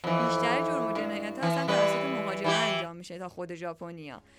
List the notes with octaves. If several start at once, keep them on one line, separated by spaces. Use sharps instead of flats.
F2 E3
G2
E3
E3 G3 B4
E3 E4 G4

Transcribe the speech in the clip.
بیشتر جرم و جنایت ها اصلا توسط مهاجرا انجام میشه تا خود ژاپنیا.